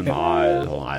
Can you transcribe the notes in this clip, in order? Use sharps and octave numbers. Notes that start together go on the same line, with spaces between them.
F4